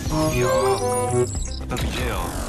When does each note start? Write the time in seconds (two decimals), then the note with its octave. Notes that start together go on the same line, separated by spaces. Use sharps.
0.08 D#3
0.30 B2
0.44 C5
0.61 G4
0.79 B3
1.08 B2